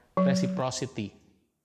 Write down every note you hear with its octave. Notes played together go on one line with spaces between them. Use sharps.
F#3